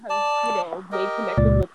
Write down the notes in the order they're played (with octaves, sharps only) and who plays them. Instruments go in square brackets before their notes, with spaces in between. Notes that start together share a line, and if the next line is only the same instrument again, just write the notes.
[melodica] D5 A5
G4 A#4 D#5
[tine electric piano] C#2 A#2 D5